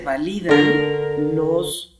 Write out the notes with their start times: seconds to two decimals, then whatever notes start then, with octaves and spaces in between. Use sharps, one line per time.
0.49 D3 A#4